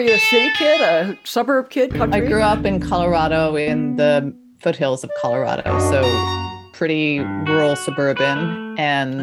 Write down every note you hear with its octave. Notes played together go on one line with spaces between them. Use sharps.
A4
G#4
A1 E2 D3
B3
D5
F#2 A#3 D4 F#4 D#5
F#4 A#5
G2
F#4
B4
A3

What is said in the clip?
you a city kid a suburb kid country? i grew up in colorado in the foothills of colorado so pretty rural suburban and